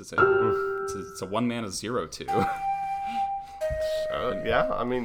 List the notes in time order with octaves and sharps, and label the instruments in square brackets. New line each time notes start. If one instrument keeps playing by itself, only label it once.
[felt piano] G4 E6 F6
[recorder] G5
D#5